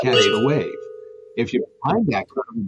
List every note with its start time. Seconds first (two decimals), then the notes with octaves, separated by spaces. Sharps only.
0.13 G#4 A4 B4 E7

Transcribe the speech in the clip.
can catch wave. the wave. If you're behind that curve,